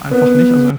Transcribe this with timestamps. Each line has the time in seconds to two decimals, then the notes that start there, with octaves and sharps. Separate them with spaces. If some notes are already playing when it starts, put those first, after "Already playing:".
0.11 B3